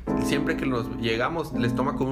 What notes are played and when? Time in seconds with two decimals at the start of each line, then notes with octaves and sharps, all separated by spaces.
0.07 D3 G#3 C4 E4 A4
1.51 B2 A3 C4